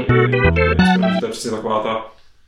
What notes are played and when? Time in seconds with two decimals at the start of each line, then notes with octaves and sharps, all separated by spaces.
0.09 B2 F#4 A4
0.33 G4 B4
0.44 E2
0.56 A4 C5
0.79 F#3 F#5 A5
1.03 E5 G5